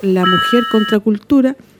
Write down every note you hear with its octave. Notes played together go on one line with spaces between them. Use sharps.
E6 G#6 A#6 F#7